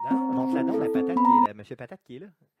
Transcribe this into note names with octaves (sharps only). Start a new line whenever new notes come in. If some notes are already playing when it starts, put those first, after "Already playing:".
Already playing: A#5
C4
C4
E4
A4
C4
B3 B5
A#5